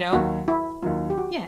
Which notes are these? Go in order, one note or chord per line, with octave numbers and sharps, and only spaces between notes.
D#2 D#3 F#3 F#4
E4
D#2 D#3 F#3 F4
G4
F#4